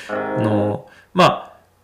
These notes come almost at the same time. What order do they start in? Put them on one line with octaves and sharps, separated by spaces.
G#2 C3 D#3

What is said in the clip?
あの、まあ、